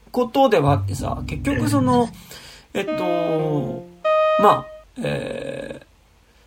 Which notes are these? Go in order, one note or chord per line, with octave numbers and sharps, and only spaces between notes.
G2
F#1 C2 B3 D4
A2 C3 A3
G1 C#3 F3 G#3
D#4
F3
D#5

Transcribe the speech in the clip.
ことではあってさ、結局その、えっと、まあ、え